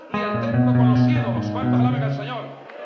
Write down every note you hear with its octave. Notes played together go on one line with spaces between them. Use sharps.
G#3
A#2
B2
B2
B2
A#2
G#2
B2
C#3